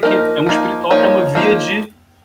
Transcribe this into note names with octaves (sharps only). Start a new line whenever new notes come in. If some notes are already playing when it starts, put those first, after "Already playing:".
F3 A#3 D#4 A#4
F3 A#3 D#4
F3 A#3 D#4 C#5
F3 A#3 D#4